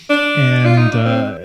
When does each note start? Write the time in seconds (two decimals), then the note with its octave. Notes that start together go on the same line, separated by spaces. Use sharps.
0.10 D4
0.65 F4
0.78 D#4
0.92 D4
1.05 C4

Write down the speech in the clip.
and uh,